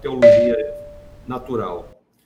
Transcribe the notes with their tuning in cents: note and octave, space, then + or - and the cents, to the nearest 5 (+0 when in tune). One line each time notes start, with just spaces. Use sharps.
D5 +0